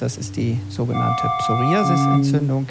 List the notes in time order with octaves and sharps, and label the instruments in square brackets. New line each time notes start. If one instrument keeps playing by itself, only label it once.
[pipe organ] G2
F5 F#5 D6
[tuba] C#3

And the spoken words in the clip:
Das ist die sogenannte Psoriasis-Entzündung.